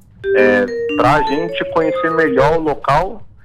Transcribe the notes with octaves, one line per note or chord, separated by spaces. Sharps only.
G4
B3
A#4
D4
A5
A4
C#5
C5
D#6
A#4